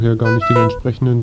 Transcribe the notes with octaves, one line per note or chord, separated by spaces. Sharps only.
B4
E5
B4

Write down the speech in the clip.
her gar nicht den entsprechenden